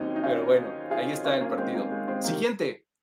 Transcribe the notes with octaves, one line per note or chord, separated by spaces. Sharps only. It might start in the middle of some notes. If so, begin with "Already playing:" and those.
Already playing: D#2 D#3 F#3 A#3 C4 C#4 D#4
D#4
C#4 F4
F4 G#4
C#4 F4
A#3 C#4
G#3 C4
A#3
G#3
G#3 C4
C3 D#3 A#3